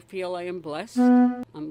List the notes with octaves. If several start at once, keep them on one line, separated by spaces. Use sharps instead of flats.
B3